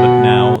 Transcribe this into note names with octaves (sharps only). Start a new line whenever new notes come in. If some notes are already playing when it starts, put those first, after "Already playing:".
Already playing: B2 F#5